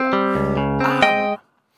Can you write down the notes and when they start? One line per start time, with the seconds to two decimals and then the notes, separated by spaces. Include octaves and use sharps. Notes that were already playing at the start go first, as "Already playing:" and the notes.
Already playing: C4
0.13 G3
0.35 C#2
0.57 C#3
0.80 C4
1.02 G#3 D#5 G5